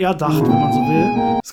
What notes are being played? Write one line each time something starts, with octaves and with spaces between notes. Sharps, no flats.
D#3
C#3
B2
A#2 G5
B2
G#5
G#3
A#3 G5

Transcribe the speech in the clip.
erdacht, wenn man so will. Das